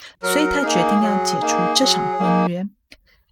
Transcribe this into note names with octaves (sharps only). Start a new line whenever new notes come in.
F#3 A#4
A#3 D#4 G#4
F#3
A#3 D#4
F#3
A#3 D#4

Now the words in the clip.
所以，他决定要解除这场婚约。